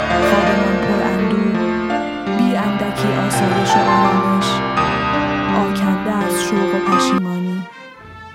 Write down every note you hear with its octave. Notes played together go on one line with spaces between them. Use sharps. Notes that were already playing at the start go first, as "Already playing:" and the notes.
Already playing: D2 A2 D#5 F5
F3 F5
D5
D#5
F5
A#3 D#5
A#3
A3
F3
D4 F5
G3
C2
C3
A#2 G5
G5
A#2 A5
C6
G3 D6
C2
D#2 D#6
D4
G3
D4
F3
F3
D6
C4 D#6